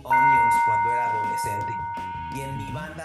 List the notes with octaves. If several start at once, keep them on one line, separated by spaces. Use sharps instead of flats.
A#5 F#6 C7